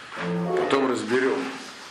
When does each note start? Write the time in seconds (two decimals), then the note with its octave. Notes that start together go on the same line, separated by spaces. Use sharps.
0.17 F2 A2 F3 F#3
0.46 G#2 C3 A3 F4 F#4
0.61 C#2 D3 D#5 A5